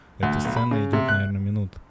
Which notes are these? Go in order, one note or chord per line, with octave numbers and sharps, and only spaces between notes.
D2
B1
B5
C#3
C3
F#6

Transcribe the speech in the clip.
Эта сцена идет, наверное, минут